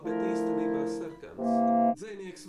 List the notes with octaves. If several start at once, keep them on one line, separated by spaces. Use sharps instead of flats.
D3 F3 A3 E4 A#4
C3 E3 A#3